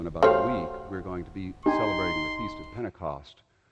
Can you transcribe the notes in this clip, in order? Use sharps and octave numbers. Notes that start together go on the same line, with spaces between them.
A3 F#4 G4 C5 C#5 F5
D#4 G4 G#5 C6